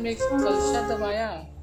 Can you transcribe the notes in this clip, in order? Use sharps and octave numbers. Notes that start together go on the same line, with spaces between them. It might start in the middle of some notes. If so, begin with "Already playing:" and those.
C5
C#4
G#4